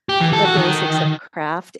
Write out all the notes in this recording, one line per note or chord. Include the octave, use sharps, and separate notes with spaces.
G4
E3
A4
F#4
D#3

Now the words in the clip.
the basics of craft.